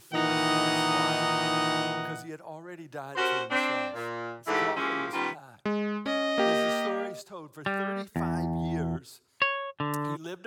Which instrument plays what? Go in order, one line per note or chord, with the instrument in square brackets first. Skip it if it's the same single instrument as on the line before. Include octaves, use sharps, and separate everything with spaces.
[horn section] A#2 D#3 E3 D#4 D#5 F#5
[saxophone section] C#4 F#4 G4 A#4 C5
C4 D4
A#2
G#2 E3 A3 D4 E4 G4
F3 G#3 A#3 C#4 E4 G4
D#3 G3 B3 C#4 F4 B4
[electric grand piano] G#3
[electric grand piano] C#4 [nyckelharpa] D#5
[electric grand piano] A#3 G4
[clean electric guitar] G3
E2
C#5
D3